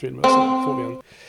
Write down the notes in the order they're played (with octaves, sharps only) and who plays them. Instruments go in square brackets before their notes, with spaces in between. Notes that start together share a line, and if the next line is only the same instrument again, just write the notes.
[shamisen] C4